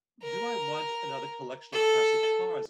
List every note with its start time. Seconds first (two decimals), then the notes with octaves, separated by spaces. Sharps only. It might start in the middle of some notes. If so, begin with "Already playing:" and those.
0.23 A#4
1.73 A4